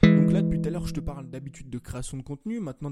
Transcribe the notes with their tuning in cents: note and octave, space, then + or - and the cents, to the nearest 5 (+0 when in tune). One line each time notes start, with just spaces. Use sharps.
E3 +0 G#3 +0